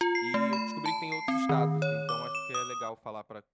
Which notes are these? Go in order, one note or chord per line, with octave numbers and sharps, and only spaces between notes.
F4
C7
A3
B5
A5
C7
C4
D#3
C#5
D6
E7
D#6